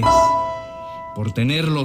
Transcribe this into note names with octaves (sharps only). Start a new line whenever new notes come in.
E5 B5